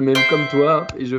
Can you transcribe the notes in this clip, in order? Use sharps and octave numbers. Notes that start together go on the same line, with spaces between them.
C5 E5 G5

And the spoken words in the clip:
mets comme toi et je